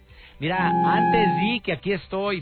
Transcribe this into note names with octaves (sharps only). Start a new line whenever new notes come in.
C2 F3 G#3 G5 G#5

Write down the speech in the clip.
Mira, antes di que aquí estoy.